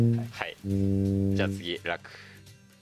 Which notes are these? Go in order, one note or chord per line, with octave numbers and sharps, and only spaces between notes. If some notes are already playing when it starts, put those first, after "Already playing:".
Already playing: A#2
G2